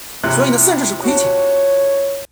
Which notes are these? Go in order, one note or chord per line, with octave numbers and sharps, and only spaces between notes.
C3 E4 F4 F#6
F#4 C#5 A5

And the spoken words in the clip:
所以呢，甚至是亏钱的。